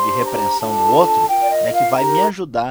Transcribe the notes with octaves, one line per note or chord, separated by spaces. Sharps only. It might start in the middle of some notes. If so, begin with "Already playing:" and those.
Already playing: D4 G4 C5 C6
A#5
D4 F4 A4 A5
F4 A#4 G5
D5
D#5
F5
D#4 G4 A#4 A#5